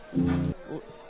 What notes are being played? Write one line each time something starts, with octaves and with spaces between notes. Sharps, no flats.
F2 D3 F3 C4